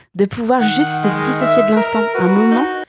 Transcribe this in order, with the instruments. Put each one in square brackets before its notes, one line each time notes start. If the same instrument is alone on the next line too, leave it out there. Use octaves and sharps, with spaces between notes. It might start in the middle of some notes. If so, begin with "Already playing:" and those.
[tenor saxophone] D#3 [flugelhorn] F#5
[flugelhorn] G#3
E5
A#4
[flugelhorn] F#4 [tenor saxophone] B4
[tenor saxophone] D#4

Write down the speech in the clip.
De pouvoir juste se dissocier de l'instant un moment